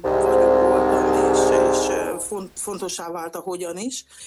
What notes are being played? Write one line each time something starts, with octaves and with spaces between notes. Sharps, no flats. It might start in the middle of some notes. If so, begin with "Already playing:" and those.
C2 G#2